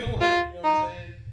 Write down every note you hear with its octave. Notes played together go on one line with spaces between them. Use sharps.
F4
D#4